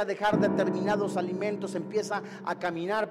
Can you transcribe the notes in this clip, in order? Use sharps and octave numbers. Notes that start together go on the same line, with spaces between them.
C3 D#3 F#3 G3 A3 E4